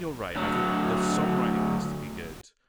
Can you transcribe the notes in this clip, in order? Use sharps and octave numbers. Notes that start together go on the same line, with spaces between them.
D2 F#3